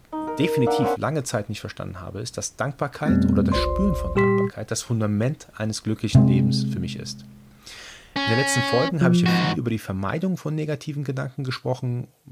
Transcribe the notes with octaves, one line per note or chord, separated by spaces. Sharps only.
D#4
A#4
A#3 D4 E5 F#5
C4 C#4 F#5 B5
F2 B2 G3 A3 B3 C4
G1 C#2 C5 D5 C6
A#2 G3 G4 C6 B6
C3 G#3
C#4
F3
G#2 F#4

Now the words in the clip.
definitiv lange Zeit nicht verstanden habe, ist, dass Dankbarkeit oder das Spüren von Dankbarkeit das Fundament eines glücklichen Lebens für mich ist. In den letzten Folgen habe ich ja viel über die Vermeidung von negativen Gedanken gesprochen,